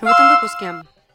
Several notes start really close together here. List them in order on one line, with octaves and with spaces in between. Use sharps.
F5 E6 C6